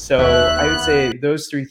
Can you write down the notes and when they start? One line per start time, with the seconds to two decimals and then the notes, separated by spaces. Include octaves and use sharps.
0.18 D#2 E5 F#6
0.56 B3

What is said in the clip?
So I would say those three Mm.